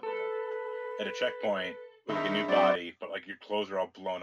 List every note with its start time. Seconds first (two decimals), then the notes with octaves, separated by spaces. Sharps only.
0.03 A4 B4
2.09 D#3 D4 G#4 E5 B5
2.48 F#3 C4 D5